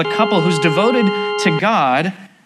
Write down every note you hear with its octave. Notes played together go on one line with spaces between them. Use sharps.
G#4 C6 F6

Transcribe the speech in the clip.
a couple who's devoted to God,